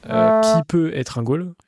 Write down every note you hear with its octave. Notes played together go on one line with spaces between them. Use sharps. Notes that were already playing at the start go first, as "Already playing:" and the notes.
A3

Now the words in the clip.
qui peut être un goal.